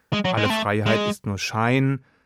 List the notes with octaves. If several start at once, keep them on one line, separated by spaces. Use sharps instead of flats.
G#3
F#3
G#3
C4
A3
G#3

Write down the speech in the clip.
alle Freiheit ist nur Schein,